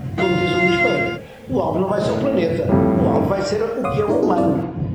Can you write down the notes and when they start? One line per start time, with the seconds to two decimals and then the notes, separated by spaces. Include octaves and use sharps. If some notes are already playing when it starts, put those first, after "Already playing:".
0.17 F4 F5
2.00 A2
2.69 F2 A2 G3
3.84 C#5 F5 F#5 C6 D6 D#6
4.08 D4 E4 A#4 C#5 D5
4.22 D#4 F4 F#4 G#4 A4
4.36 G3 C4 E4 A4 D5